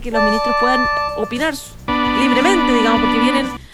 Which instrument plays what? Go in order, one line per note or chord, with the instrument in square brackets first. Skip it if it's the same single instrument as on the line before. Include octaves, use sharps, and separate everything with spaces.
[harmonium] D5 A5
[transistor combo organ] B3 D4